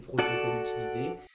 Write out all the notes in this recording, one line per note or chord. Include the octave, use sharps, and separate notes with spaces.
F#4 A4 D5 F#5 A5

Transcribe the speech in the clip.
protocoles utilisés.